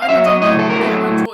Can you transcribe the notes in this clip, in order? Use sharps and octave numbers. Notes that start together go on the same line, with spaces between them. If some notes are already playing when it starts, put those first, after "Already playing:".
F5
F#3 E5
D#5
A2 D#5
A4
A#4
F#3
A4
A2